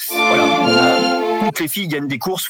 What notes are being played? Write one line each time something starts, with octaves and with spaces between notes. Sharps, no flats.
A3 D4 F4 A4 D6
C4 F4 A4 F6
A3 F4 A4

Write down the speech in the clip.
Voilà, on a toutes les filles gagnent des courses.